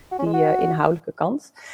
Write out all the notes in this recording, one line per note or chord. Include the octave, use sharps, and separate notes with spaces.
F#4
C#4
G#3
F#4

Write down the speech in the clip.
die uh, inhoudelijke kant.